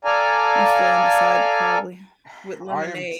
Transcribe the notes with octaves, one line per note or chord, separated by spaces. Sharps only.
A4 D5 F5 G#5 A#5